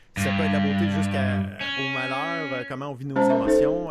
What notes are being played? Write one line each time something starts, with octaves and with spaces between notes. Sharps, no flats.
G2
C#4
G#3 C#4 C5 A5 A#5
A#4 E5
D#4 A4 C5